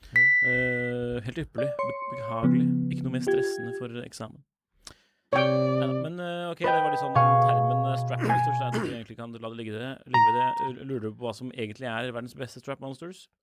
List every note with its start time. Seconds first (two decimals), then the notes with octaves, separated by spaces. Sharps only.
0.16 B6
1.58 D5
1.79 C#5 C6 C#7
2.43 C#3 F3 B3
3.27 F4 G4 G#6
5.33 C3 C#5 D5 G5
6.64 B4 D#5 G5
7.15 B2 G#4 F5 C#6
8.29 G#5
10.14 A#5